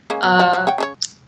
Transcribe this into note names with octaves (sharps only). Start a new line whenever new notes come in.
G#3 A#3 C#4
B3
F#4 D5
F3
C#5 F#5 G5
C#3 C#4 C#5